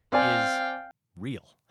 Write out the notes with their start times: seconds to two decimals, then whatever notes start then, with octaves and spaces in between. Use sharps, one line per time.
0.13 C4 D5 F5 G5 G#5